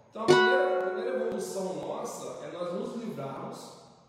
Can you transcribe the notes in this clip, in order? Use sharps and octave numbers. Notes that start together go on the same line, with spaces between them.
F#4 F#5 B5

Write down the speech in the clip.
Então a primeira, a primeira evolução nossa é nós nos livrarmos